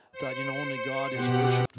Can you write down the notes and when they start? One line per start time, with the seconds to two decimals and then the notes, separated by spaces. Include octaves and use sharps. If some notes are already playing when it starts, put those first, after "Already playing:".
0.12 C5 C#7
1.12 B2 G4 F#5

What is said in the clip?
Thought, you know, only God is worshiped.